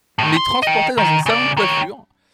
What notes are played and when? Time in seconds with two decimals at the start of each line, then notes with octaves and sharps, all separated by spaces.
0.19 A2 D#3
0.37 C6
0.63 D#5 G5
0.98 D#3
1.26 C#3 D5
1.57 D#3 C#5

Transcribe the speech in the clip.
mais transporté dans un salon de coiffure.